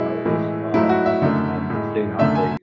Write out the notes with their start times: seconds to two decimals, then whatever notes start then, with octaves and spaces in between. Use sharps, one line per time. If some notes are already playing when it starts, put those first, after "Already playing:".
Already playing: B2 G#3 E4
0.25 A2 E3 G#3
0.74 G#2 F#3 A3 E4
0.89 F#4
1.06 E5
1.22 F#2 D3 A3
1.70 A2 G#3
2.19 F#2 D3 A3 E5
2.35 G#5